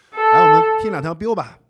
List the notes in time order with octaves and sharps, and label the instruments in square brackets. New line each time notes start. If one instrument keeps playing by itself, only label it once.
[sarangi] A4